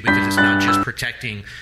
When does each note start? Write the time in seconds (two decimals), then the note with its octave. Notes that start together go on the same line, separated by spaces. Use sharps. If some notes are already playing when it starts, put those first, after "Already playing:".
0.07 G2 G6 B6
0.37 G2 F#6 A6
0.68 E6